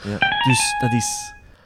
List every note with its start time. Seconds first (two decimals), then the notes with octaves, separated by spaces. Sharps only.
0.22 G5
0.32 G#5
0.41 A#5
0.50 A5
0.60 G#5